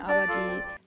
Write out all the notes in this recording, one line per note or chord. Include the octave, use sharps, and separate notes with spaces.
D4 D5
F4 A4
C4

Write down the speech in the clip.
Aber die